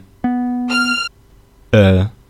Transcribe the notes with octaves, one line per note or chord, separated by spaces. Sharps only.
B3
F6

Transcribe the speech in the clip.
äh,